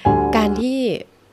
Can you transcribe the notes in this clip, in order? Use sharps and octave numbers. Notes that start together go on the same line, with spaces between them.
D2 D3 G3 G#5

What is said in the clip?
การที่